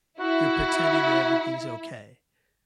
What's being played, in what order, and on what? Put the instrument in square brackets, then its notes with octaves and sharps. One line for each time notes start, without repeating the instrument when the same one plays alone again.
[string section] E4 [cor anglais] F#4